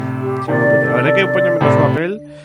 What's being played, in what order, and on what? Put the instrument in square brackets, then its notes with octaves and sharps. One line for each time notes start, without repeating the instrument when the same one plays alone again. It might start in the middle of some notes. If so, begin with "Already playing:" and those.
Already playing: [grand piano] A2 C3
[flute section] G4
[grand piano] C3 D#3 [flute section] D5
[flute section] A4
D5
A4
[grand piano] A2 C3 [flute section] D5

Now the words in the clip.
Seguro. A verdad que eu poñome na súa pel